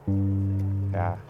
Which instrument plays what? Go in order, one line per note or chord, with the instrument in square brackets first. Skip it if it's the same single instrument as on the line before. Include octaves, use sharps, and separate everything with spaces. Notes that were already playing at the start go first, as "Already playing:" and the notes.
[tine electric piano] G2